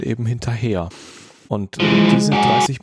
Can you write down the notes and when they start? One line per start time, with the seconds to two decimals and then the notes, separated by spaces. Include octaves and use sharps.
1.80 E3 F3 G#3
2.33 F#4 G#4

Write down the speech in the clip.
eben hinterher. Und äh, diese 30